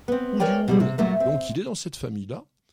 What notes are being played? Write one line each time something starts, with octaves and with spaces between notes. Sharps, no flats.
B3 C4
A#4 C#5 D5 G5 G#5
B2 G3 G#4
C3
A#2 F#3 A3 A#3
C4